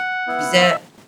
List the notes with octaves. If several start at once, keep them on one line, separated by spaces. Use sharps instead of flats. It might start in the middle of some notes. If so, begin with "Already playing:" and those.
Already playing: F#5
B3 E4
E5